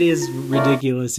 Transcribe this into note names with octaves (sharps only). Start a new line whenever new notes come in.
F4
E4
A3 C#4 E4 F4 A#4 D5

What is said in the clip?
is ridiculous